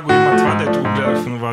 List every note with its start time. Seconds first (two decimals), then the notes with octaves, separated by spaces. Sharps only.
0.09 A2 F#4
0.29 F3 A3
0.47 G#2
0.66 F3 A3 D4
0.85 G#2
1.04 F3 A3 D4